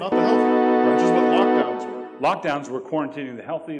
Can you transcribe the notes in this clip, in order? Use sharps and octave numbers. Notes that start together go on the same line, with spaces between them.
B3 D#4 F#4 A4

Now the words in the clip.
not the healthy, Right. which is what lockdowns were. Lockdowns were quarantining the healthy.